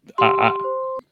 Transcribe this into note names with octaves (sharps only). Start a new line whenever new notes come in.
G4 C6
C5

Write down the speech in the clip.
I, I